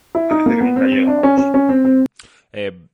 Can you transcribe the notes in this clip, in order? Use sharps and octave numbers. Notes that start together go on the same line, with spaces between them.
E4
D#4
A#3
B3
C4
C4
D4
C#4
C#4
C#4
C4
C4